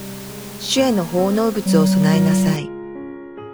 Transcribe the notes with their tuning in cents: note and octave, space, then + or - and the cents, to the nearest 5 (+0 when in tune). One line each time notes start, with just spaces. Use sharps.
F#3 +40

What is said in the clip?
主への奉納物を備えなさい。